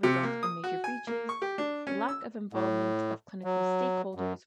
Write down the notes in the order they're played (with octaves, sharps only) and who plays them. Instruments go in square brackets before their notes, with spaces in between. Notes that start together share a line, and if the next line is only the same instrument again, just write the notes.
[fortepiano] C3
A#3
D#6
F#4
G#5
A#3
C#6
G4
D4
C#4
E6
[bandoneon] A2
F#3
F#2